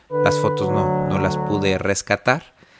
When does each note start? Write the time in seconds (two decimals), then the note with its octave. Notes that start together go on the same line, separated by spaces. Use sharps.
0.11 D3 B4
0.60 D2 D3 F#3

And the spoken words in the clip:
las fotos no, no las pude rescatar.